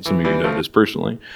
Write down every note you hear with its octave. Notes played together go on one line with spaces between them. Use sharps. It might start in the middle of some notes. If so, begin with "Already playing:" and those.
E3
E3 G3
F3 A3